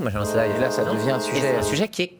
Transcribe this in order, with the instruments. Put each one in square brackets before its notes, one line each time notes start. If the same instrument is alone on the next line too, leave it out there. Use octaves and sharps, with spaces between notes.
[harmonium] G#3 A3 D#4 G#4 C5